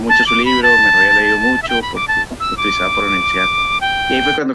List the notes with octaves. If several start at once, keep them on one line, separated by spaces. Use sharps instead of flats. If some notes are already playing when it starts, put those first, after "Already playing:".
A5
D6
B5
A5
E5
G5
B5
D6
A5
E6
D6
G5